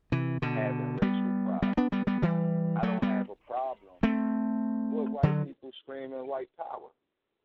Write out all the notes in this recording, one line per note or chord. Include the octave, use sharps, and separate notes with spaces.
C3 E3
B2 D3
G3 B3
G3 B3
B3 D4
G3 B3
G3 B3
E3 G3
F#3 A3
G3 B3
A3 C4
D3 F#3